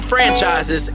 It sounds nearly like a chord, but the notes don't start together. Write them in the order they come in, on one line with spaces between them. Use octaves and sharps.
F#5 C#4 B4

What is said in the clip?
franchises